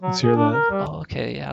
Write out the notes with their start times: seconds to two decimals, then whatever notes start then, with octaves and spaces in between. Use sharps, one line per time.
0.02 F#3
0.23 G#4
0.35 D4
0.52 A#4
0.70 G3